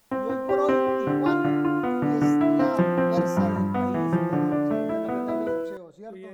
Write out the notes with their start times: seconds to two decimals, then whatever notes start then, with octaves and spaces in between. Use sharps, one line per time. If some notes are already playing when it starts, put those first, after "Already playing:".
0.11 C4
0.29 C4
0.49 G4
0.69 C4
0.87 G4
1.07 D3
1.26 F4
1.44 D3
1.65 F4
1.83 B3
2.02 D3
2.21 D3
2.41 E4
2.59 C4
2.79 F3
2.98 C4
3.17 F3
3.37 G2
3.56 G2
3.74 B3
3.94 E3
4.13 F3
4.33 D3
4.52 D4
4.71 A3
4.89 E4
5.08 B3
5.28 E4
5.47 B4